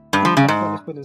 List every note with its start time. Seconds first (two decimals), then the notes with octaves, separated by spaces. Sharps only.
0.13 G2
0.25 F3
0.37 C#3
0.48 G#2